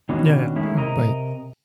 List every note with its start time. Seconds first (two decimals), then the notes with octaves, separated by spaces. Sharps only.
0.09 D#3 B3 C#4 D4 F#4
0.56 D#3 G#3 A3 C#4 E4
0.77 C3 A#4 D#5 A#5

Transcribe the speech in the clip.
ya, ya. Pues,